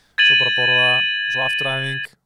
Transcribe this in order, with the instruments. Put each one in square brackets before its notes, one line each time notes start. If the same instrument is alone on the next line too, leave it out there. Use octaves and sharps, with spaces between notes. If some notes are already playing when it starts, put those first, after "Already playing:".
[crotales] G#6 A6 D#7 F#7